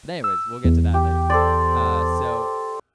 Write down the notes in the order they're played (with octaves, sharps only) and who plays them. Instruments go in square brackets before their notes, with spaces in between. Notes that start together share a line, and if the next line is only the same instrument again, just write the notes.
[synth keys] E6
E2
[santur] G4
A4 C5 D5